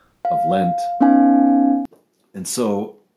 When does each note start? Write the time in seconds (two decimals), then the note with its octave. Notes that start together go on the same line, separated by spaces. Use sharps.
0.25 F5
1.00 B3 C#4 D#4 F5 G#5